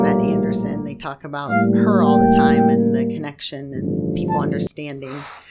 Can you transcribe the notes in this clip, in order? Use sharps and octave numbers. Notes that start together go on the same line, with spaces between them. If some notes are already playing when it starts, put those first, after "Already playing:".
Already playing: A#1 A2 G3 A#3
A2 G3 A#3 F5
G5
A1 G2 D3 F3
A5